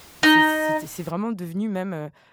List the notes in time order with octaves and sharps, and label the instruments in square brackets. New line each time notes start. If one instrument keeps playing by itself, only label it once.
[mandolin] D#4